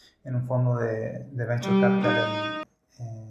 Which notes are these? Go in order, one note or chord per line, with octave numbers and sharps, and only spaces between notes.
G3
D#4